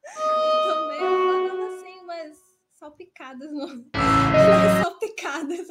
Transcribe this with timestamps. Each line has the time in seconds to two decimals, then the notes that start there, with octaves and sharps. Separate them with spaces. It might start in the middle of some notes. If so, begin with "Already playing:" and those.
0.17 D#5
0.99 F#4
3.95 A1 C#3 E4 E6
4.34 F#3 D#5